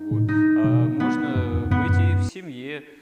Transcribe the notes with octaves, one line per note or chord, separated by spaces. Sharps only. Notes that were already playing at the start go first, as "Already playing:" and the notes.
Already playing: D#4
A2
D#4
B2
B3
F#2
E2
F#2 B3
F#2